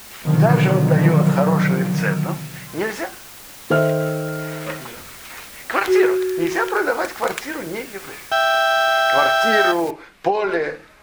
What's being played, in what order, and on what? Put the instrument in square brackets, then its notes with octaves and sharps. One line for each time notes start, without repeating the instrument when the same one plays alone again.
[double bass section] B2 D3 D#3 F3 F#3
[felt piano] D#3 A4 C5 E5 F6
[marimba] F#4
[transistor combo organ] E5 G5